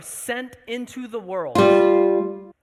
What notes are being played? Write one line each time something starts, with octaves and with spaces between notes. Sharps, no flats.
G3 F4